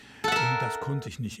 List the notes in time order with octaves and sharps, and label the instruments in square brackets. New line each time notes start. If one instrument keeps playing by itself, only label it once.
[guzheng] A4
F#5
E5
A#4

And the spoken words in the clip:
Und das konnte ich nicht.